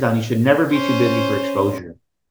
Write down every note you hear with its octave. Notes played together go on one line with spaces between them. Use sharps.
C#4 C5